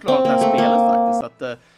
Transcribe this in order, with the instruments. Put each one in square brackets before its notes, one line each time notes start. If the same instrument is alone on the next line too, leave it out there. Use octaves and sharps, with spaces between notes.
[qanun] C4
A#3
A3
A#3